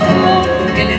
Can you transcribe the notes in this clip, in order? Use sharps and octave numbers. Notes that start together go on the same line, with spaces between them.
G#1 G#2 F3 D#5
C#5
C5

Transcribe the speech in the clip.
flor que le